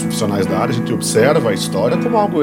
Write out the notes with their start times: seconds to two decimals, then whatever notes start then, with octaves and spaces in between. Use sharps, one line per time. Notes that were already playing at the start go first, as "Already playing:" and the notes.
Already playing: A2 E3 B3
0.45 A2 E3 B3
1.16 A2 E3 B3
1.88 A2 E3 B3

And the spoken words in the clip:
profissionais da área, a gente observa a história como algo